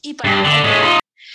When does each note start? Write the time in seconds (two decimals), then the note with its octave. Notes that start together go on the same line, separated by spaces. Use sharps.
0.24 G2
0.45 D3
0.64 A2 G#3
0.83 D#4 F4